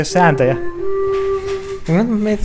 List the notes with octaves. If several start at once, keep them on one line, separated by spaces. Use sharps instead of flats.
G4
F4
G4